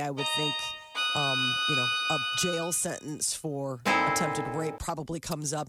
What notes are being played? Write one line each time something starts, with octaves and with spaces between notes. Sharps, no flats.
D#5 A#5
D#6 F#6
A#2 C4 D#4 E4 A4 C5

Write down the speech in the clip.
I would think, um, you know, a jail sentence for attempted rape probably comes up.